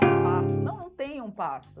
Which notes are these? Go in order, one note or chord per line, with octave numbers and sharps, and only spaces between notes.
G#2 C#3 F4 G4